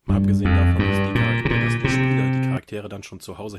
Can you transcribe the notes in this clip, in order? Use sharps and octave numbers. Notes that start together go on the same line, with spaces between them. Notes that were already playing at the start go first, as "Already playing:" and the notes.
G2
F2
G2
A#2
C3
A#2
C3